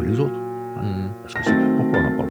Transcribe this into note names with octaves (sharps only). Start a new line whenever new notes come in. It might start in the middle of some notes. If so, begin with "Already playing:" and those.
Already playing: A#2 F#3
A#6
D#3 F#3 A3 C4 A6
A6